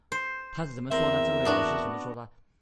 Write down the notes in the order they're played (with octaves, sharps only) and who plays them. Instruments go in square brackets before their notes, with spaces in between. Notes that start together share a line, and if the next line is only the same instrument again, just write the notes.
[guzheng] C5
[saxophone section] E2 A#4 E5 [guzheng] C4
[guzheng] B3 D4 F#4